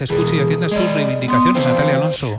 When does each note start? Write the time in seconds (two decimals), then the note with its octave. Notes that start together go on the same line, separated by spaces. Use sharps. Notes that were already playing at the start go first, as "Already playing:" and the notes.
0.10 B2 E3 G#4
0.71 G#3 D5 D#5
1.28 B3 C6
1.55 E3 C4 C5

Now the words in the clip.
escuche y atienda sus reivindicaciones. Natalia Alonso.